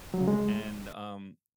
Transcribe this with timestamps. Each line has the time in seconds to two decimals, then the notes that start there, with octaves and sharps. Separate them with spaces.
0.14 F#3
0.21 C#3
0.28 G#3